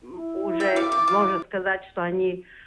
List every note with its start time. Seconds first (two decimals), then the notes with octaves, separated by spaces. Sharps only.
0.14 E4
0.60 E5 G5
0.76 D5 F5
0.92 D5
1.07 E4 D5 F5